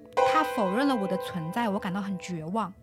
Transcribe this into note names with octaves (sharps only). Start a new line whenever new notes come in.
B4 C5 G5